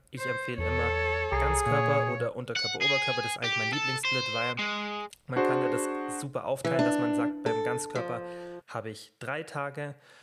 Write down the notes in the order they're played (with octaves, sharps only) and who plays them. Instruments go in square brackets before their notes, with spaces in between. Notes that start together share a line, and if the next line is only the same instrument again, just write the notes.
[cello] C5
[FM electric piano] E2 [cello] A4 C#5
[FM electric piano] C2 A#5 C7 [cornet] G#4
[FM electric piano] A#2 [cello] C#5
[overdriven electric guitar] F#5
G#4
G4
A4
C5
G#3
[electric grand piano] D4 F#4 G#4 C5 C6
[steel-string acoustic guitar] E3
D4
A4
F3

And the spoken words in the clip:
Ich empfehle immer Ganzkörper oder Unterkörper, Oberkörper. Das ist eigentlich mein Lieblingssplit, weil man kann da das super aufteilen, dass man sagt, beim Ganzkörper habe ich drei Tage